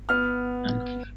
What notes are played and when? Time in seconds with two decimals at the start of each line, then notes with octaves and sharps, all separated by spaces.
0.09 B3 F6